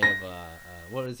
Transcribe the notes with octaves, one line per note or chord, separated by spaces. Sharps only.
A#6